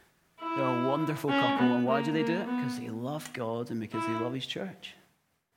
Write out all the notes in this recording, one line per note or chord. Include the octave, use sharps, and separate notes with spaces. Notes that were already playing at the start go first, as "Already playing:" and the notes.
E4
C#4
B3
A#3
A#3
B3
E4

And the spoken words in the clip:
They're a wonderful couple, and why do they do it? Because they love God and because they love His church.